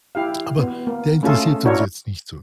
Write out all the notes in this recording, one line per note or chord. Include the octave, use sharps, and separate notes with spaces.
E4 G4 F5
B3
A#3
A3 C#4 F4 G#4 A4
D4 E4 F#4 A#4 C#5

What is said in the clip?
Aber der interessiert uns jetzt nicht so.